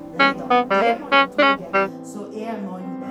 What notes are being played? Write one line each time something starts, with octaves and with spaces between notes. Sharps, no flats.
C#4
B3
G3
A#3
C#4
D4
C#4
G3